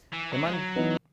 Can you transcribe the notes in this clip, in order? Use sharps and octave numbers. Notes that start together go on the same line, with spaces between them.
E3
F#3
G#3
F#3
E3 B3 D#4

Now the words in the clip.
Wenn man,